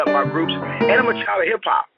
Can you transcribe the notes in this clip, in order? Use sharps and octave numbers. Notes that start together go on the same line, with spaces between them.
G3 D4 D5
D3
F#2
F#1
A2 A#4
A2